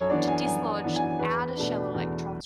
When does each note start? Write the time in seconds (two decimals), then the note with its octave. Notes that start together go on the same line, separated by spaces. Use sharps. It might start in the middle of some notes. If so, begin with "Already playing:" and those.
Already playing: F#2 A4 C#5
0.10 E3 B3 D4 D5
0.28 G#5
0.46 F#2 G#5
0.84 E3 B3 D4
0.96 G#5
1.19 E2 B4
1.57 B2 A3 D4
1.94 E2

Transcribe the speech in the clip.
to dislodge outer shell electrons